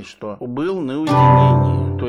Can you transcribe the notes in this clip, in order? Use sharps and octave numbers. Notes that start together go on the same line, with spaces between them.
F#2 C3 F3 D4 G4 B4